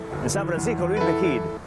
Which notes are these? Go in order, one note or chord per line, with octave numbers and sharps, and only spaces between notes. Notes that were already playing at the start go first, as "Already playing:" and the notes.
Already playing: E4 A4
G1
E3
E2
E2
B4
E3 E4 A4
E3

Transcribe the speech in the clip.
En San Francisco, Luis Mejid,